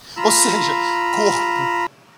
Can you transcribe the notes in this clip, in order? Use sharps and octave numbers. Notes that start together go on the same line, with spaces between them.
F4 A#5 B5 E6